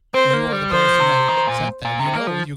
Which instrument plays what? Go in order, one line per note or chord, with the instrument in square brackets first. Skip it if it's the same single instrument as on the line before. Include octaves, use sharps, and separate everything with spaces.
[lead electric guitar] C4 [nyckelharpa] C5
[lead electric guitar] A#3
G3
[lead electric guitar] F3 [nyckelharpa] C5
[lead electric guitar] C3
D#3
A#2
A#2
C3
C4
A#3
F3